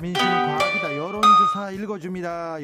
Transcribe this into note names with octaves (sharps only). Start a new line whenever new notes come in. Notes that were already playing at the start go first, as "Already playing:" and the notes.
B3 G4
D5
D#6